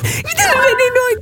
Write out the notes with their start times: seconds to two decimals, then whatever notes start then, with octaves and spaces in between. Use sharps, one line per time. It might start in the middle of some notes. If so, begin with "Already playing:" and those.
0.45 G6
0.48 B5
0.52 A6
0.55 C6
0.59 F#6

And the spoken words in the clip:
Miten meni noin?